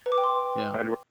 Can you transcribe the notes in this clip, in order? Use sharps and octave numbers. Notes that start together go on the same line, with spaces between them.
B4
D6
G5
C6